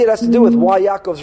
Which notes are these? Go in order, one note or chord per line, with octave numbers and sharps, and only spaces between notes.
A#3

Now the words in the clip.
it has to do with why Yaakov's